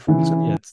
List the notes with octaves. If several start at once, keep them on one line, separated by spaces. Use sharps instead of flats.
C#3 E3